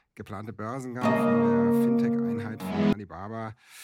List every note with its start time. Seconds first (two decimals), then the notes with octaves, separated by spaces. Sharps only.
1.01 C#3 A#3 D#5
2.60 F#2 E3 G#3 B3